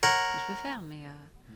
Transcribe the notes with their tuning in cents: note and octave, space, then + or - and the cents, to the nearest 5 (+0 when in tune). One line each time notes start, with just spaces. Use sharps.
A#4 +0 C#5 -15 F#5 +0